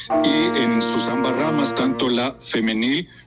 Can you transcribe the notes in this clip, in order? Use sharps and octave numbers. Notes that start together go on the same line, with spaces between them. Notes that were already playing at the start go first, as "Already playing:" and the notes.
A#2 A#3 D#4 E5 G5